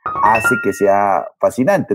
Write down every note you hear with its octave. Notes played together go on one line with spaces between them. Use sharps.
D#6
C#6
A#6
E7
F6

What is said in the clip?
hace que sea fascinante.